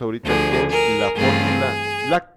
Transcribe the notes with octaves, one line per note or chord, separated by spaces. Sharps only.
D2 D3 F3 G#4
G#4 A#4
G2 E3 A3 C4 F4 G#4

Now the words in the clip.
ahorita con la fórmula, la,